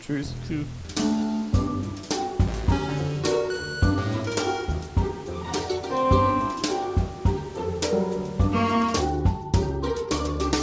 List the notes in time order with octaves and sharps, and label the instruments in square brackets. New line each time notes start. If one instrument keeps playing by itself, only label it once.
[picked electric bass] E1
A3 D4
[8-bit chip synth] A1
C#4
D3
F#4
F#6
A2
A#4
[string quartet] C4
[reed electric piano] F#3 G3
[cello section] A#3 [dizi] C#6